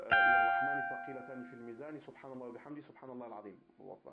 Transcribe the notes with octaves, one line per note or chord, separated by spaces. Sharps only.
F5 G5